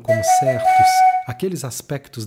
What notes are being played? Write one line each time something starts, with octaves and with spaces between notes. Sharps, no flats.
E5
F#5
E5
F#5